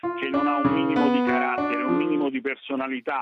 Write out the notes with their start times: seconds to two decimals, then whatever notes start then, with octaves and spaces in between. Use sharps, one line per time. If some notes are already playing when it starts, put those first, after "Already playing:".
0.03 F4
0.34 D4
0.64 C#3
0.96 B3
1.27 F#4
1.58 D4
1.88 F3